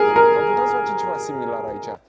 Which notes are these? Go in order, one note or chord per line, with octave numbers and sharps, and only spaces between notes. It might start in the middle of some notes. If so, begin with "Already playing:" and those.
Already playing: G#4 A#4
A#4